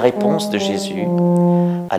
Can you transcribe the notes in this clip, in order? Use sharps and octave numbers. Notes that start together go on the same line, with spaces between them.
G#3
G3
F3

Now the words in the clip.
réponse de Jésus à